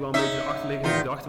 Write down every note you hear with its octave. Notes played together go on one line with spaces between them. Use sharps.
C#4 D#4 E5
E2 D#3 F4